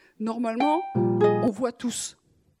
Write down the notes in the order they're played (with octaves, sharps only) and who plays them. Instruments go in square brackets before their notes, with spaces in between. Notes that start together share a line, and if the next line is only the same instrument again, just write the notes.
[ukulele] G5
[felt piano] A#2 F3 G3
[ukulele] G#4 D#5